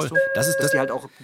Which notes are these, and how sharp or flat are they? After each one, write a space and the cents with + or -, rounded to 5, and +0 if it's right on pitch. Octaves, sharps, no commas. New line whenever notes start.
C#5 -40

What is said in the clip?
weißt du? Das ist dass das- die halt auch